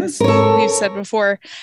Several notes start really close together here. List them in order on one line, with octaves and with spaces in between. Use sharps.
A#4 C#5 A4